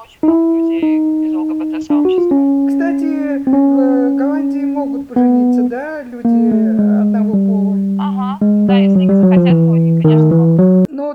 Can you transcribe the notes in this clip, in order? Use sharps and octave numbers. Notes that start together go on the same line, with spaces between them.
D#4
E4
D#4
D4
F#4
F4
C#4
C4
C#4
B3
A#3
A3
G#3
G3
G#3
G3
F#3
G3
F#3
F3
E3
D#3
E3
F#3